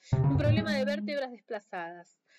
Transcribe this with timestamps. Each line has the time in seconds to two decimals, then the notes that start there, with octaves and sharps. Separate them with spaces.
0.13 C3
0.24 C#3
0.35 F#2
0.46 A2
0.57 G#3